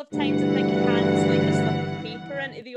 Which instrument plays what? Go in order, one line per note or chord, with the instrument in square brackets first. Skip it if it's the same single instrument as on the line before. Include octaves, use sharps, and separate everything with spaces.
[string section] G1 E3 F#5 [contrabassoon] D2 [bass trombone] G2